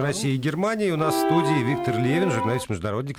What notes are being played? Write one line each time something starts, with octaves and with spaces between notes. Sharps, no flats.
E4 G4
F4
C4 B4